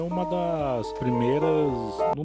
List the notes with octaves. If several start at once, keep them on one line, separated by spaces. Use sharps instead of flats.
D#4
A4
A#4 C5
G3 C5 F5 A5
A4 D#5 F5 F#5